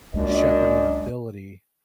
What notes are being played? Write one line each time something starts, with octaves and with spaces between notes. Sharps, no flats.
C#2 F#2 G#3 A#3 D4 D#5